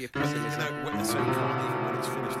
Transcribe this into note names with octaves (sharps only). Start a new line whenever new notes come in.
C#3
D3
G#2
A2
A#2
B2
C3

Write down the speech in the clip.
your But, you know, so he can't even, when it's finished,